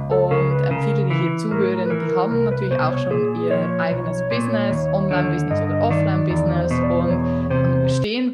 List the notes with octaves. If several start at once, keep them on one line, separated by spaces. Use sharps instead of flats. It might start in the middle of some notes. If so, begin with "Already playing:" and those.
Already playing: C#2
A4
C#3 A#4
B4
C#3 A#4
E3
A2 A#4
B4
E3 A#4
C2 A#4
B4
B2 C5
C#5
A#2 G#4
F3 C#5
B1
A#2
D#2
D3
G2 D#5
D#3 D5
E2 D5
C5
B2
D5
C5
E2 C#5
C3 C5